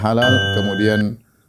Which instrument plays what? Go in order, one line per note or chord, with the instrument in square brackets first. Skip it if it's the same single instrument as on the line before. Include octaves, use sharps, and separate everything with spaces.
[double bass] G2 [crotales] G6 F#7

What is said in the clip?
halal, kemudian